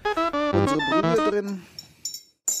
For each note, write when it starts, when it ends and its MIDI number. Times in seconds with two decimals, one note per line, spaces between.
0.05 0.12 68
0.17 0.28 64
0.33 0.51 62
0.53 0.65 43
0.67 0.74 61
0.79 0.91 81
0.92 1.00 63
1.03 1.14 52
1.18 1.29 63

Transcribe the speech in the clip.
unsere Brühe drin.